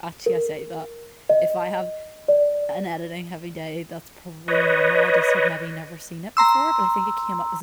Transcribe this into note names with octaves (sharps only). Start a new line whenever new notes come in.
A#4
D#5
D5
B4 C#5 D#5
A#5 C6 E6